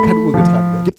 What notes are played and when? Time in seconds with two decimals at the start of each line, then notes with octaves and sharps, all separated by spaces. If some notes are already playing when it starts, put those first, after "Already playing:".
Already playing: A3 B5
0.34 F3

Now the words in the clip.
keine Uhren getragen werden. Gibt